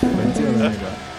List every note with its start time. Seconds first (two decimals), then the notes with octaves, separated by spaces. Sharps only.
0.03 B3
0.14 F#3
0.25 B3
0.36 A3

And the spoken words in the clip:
文静的那个，